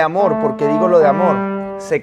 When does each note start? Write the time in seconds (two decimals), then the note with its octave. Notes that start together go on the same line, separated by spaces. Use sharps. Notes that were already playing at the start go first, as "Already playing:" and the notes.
0.19 A3
0.61 A3
1.01 G3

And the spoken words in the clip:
amor, porque digo lo de amor. Se